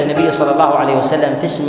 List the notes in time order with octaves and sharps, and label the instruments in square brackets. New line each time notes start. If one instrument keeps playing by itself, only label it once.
[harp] D#4 G#4 F5 G#5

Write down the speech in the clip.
النبي صلى الله عليه وسلم في اسم